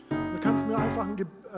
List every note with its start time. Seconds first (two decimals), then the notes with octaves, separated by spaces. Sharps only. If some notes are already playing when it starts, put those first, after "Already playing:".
0.11 F#1 D#4
0.44 F#2 C#3 C#4
0.78 F#1 C#4